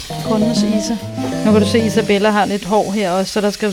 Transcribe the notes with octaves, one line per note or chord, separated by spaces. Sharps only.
D#3 F5
B3 E5
D#3 D#5
G#3 D5
D#4 E5
A#3
A2
C4
E3 D5
G2
G#3 C5
D#3 D5
G#3
G#3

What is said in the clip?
kundens ise. Nu kan du se, at Isabella har lidt hår her også, så der skal jo